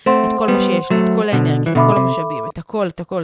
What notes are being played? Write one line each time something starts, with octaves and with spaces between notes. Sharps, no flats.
A3 C4 C5 F#5 C6
G3 B3
F#3 A3
B2 D3
E3
B2 D3 A4 E5 B5 D6
C3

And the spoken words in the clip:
את כל מה שיש לי, את כל האנרגיה, את כל המשאבים, את הכל, את הכל,